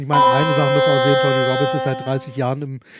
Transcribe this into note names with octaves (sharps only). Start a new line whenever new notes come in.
C4 C5 B5